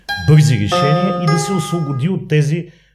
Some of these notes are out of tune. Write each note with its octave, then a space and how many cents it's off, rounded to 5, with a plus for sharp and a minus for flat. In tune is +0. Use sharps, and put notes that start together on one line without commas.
G#5 -45
F3 +25
G#4 -30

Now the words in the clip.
бързи решения и да се освободи от тези